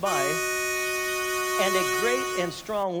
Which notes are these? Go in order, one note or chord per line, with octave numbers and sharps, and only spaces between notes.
F#4 D#5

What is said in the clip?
by, and a great and strong